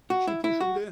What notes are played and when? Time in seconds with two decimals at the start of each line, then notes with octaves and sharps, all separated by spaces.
0.10 F#4
0.27 E4
0.44 E4
0.61 F#4